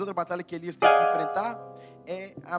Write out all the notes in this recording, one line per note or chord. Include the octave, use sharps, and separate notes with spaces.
G#4 D5 D#5 F5 F#5 G#5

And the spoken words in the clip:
outra batalha que Elias teve que enfrentar é a